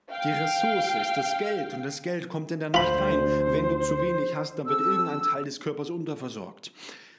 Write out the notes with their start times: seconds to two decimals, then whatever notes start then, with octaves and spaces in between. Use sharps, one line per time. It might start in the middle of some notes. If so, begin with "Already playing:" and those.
0.10 F5 G5
2.74 D2 F4 C5 B5
4.66 C4 A4 E6